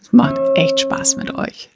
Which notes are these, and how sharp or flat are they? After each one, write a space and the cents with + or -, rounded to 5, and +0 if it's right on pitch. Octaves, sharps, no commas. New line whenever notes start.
C#4 -40 E5 +0